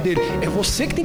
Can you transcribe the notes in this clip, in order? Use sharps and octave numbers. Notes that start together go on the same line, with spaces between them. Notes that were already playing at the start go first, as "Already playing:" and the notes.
A#4